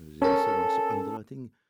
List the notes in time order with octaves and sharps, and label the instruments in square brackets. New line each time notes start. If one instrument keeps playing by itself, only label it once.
[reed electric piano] C#4 [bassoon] A4 [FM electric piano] A#4 G#5